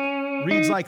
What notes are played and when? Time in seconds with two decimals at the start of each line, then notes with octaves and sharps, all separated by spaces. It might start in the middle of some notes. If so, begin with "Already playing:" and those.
Already playing: C#4
0.51 D#4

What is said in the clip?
reads like